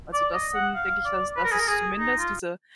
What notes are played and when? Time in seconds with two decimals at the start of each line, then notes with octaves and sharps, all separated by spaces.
0.13 D5
0.34 D#5
0.55 F#5
0.75 F5
1.06 D5
1.37 B4
1.44 A#4
1.52 G#4
1.59 A#4
1.68 G#4
1.99 D#4
2.19 F4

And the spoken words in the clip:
Also das sind, denke ich, dass das ist zumindest diese,